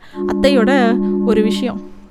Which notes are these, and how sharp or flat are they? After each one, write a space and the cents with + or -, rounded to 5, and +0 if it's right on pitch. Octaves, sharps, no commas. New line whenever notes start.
G3 +35 D4 -25 F4 +45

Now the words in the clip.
அத்தையோட ஒரு விஷயம்.